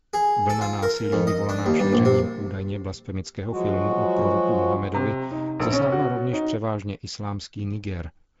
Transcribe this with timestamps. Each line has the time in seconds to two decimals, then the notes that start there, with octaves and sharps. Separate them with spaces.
0.14 G#4
0.50 A4
0.61 F4
0.83 A#4
1.12 F2
1.27 D#5
1.49 D4
1.66 D#2
1.80 G2
1.93 A#1
2.05 C3
3.52 F3 F#3 G#3 F#4
4.94 C3
5.31 D#4
5.60 A#1
5.73 C#4
5.92 F#4
6.33 D#4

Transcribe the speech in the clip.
Vlna násilí vyvolaná šířením údajně blasfemického filmu o proroku Mohamedovi zasáhla rovněž převážně islámský Niger.